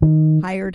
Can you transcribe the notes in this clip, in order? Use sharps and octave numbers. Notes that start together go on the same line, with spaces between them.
D#3